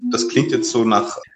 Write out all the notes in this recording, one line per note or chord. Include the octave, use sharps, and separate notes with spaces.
B3
F4
D#4
E4
F4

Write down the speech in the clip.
das klingt jetzt so nach,